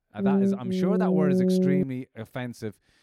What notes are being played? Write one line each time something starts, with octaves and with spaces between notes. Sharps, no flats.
G3
F#3